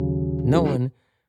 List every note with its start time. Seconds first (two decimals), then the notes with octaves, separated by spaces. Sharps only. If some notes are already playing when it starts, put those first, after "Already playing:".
Already playing: D#2 C#3 F#3
0.53 C3 F#3 C#4 E4 A4